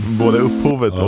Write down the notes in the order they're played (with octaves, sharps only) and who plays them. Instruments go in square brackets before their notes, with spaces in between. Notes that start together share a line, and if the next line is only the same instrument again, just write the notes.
[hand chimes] A3 C4 E4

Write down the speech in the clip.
både upphovet Ja.